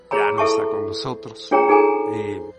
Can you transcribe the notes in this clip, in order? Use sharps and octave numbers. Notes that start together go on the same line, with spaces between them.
G#4 C#5 A#5 B5
E4 A4 E5 A5 C#6
D4 F4 G#4 C#5 G5 A#5
D#4 G#4 A4 G#5 A#5